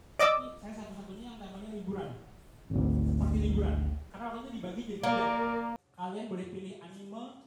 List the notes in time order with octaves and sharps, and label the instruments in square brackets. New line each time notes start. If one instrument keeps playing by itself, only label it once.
[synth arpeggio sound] D5 D#5 D6 E6
[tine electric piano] G#1 D2
[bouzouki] A#3 [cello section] A#4 D5